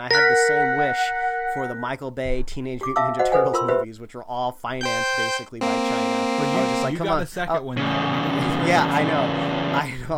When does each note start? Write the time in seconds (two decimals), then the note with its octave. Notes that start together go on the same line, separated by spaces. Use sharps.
0.11 A#4 F#5 F#6 A#6 B6
2.81 G4 D6
2.96 E5 F5 A5 D6 E6
3.19 F#4 C5 D#5 F#5
3.32 A4 B4 C5 F#5 G#5
3.53 F4 A#4 B5 C6 E6
3.68 G4 B4 C5 E5 B5
4.81 C5 G5 G6
5.61 A#3 C4
7.77 E2 C#3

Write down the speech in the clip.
I had the same wish for the Michael Bay Teenage Mutant Ninja Turtles movies, which were all financed basically by China. Well, you, I was just like, you come got on, a second Oh, one though, and it didn't deserve. yeah, I know. one. I know.